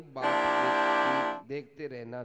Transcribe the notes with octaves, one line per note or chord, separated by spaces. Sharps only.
F3 A#3 D4 E4 G4